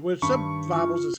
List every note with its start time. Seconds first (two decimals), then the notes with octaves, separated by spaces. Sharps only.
0.22 G2 D#3 B5 C#6
0.73 F4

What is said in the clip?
with some Bibles it's